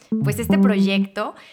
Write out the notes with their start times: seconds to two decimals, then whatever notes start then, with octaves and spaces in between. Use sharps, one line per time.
0.12 A3
0.21 C#3
0.31 G2
0.40 E2
0.50 G3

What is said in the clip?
pues este proyecto,